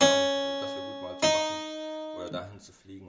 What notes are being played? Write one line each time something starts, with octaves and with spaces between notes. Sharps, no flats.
C#4
D#4